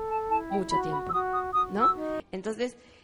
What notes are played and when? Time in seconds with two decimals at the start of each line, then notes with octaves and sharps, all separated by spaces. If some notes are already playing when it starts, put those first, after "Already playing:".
Already playing: A4
0.09 A5
0.29 E4 A5
0.50 G5
0.70 F#4 B5
0.92 B5
1.08 E6
1.12 F#4 D#6
1.33 D#6
1.53 F#4 D#6
1.81 E6
1.95 D#4